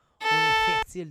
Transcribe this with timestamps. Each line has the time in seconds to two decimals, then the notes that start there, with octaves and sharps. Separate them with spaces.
0.22 A4